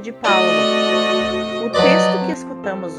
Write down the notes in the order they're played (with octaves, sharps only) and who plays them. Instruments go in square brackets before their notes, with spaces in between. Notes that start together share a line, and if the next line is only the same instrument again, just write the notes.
[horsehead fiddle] A3 F#4 [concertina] D5 [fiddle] D#5
[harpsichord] F#3 B4 D6 [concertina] D5 D#5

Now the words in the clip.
de Paulo. O texto que escutamos